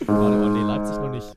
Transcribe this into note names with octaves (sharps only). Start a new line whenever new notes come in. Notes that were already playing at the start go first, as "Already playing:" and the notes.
G#2